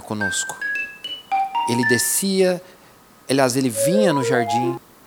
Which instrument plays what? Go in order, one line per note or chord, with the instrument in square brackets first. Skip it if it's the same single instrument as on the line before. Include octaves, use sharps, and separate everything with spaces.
[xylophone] G6
G#6
E7
F#7
G5
A#5
A6
[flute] C#5
C5
B5
A#4
F5
G#5
F4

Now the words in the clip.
conosco. Ele descia, aliás, ele vinha no jardim